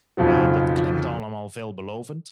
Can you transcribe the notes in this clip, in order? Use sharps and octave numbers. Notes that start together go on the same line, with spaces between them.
B1 F2 C#3 F3 F#3